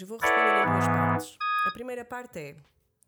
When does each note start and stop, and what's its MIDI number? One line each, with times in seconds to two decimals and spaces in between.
0.22 0.63 64
0.22 0.63 69
0.22 0.63 71
0.22 0.63 73
0.22 0.63 74
0.22 0.63 78
0.64 1.15 44
0.64 1.15 52
0.64 1.15 59
1.40 1.68 87
1.40 1.68 92